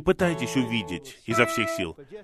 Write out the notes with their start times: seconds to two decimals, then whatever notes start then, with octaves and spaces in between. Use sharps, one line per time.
0.19 E3 A4 C#5
1.31 E4 E5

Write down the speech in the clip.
пытайтесь увидеть изо всех сил.